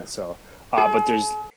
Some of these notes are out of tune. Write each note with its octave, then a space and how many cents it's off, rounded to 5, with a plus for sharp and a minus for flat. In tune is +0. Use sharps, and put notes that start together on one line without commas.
G#4 +45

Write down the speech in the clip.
bit so uh, but there's